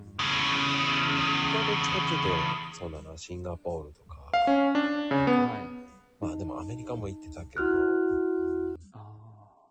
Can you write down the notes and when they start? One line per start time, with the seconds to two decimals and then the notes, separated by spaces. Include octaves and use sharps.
0.19 E2 C#3
4.34 F5
4.47 C#4
4.75 D4
5.11 C#3
5.27 B3
6.22 D#4
7.56 E4 F#4 F6 F#6